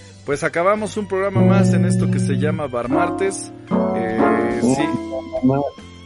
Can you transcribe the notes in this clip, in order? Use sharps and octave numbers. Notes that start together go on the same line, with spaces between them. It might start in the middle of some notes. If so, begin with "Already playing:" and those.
A#2 F#3
C#4 D#4 F4
F#3 A3 B3
A3 C#4 D4 F4 G#4
E4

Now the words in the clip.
pues acabamos un programa más en esto que se llama Bar Martes. Eh, Un sí, tema más.